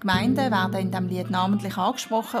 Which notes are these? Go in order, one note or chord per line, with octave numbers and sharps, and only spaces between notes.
A#2 G3 A3